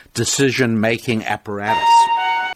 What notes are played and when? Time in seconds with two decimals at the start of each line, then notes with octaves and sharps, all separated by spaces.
1.69 A#5
2.18 F#5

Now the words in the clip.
decision making apparatus.